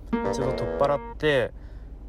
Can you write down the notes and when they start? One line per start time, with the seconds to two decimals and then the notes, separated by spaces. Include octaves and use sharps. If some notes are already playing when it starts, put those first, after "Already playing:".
0.13 A#3
0.24 G2
0.41 G2
0.46 F2
0.57 E2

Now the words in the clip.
一度取っ払って